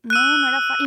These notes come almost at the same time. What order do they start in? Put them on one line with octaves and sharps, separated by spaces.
F#6 D#7 E6